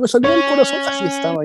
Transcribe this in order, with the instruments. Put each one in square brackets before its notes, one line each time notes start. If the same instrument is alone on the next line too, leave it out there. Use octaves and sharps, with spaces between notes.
[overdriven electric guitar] C#4 [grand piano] C#5